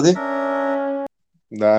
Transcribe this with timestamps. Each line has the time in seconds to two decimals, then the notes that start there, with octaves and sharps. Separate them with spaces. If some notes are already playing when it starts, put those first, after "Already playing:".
0.15 C#4 D4 A#4 E5